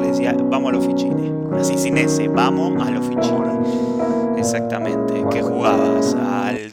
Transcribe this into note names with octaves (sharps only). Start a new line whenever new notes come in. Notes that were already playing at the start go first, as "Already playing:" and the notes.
Already playing: B2 F#3 C#4
B2
F#3 C#4
D#3
F#3 C#4
D#3
F#3 C#4
B2
A#3 E4
B2
A#3 E4
A#2
G#3 C#4 E4
A#2
G#3 C#4 E4
B2